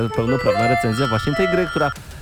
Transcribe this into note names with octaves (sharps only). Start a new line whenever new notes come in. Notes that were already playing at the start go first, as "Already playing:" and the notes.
Already playing: E6
A4
B4 D6
B6
C5
A6
F5
A6
F6
E6
E5 E6
F6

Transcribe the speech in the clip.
pełnoprawna recenzja właśnie tej gry, która